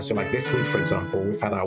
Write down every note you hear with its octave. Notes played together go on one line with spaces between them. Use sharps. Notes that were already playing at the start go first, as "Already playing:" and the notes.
Already playing: C#3
A4
D3 B4
E3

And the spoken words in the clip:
so, like this week, for example, we've had our